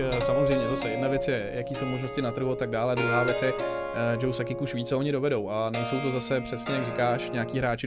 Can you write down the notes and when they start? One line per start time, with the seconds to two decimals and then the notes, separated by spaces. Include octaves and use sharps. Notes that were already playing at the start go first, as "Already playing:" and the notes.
Already playing: C#3 F3
0.12 A#3
0.21 C#4
0.51 C#4
0.82 A#3
1.74 D#4 G#4
2.97 A#2 G#3 F4 A#4
3.28 D#4 G#4
3.58 C#4 F4
5.74 A#3 D#4
6.66 A#2 F3 G#3